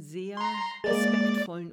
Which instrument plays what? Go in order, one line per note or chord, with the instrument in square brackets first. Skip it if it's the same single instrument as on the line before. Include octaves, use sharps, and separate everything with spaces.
[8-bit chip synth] A#5 C6
[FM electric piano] G#3 A#3 [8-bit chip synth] D5 A6